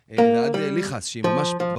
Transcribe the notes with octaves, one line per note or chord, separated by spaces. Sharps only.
A#3
G3
F3
F3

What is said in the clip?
ועד ליחס, שהיא ממש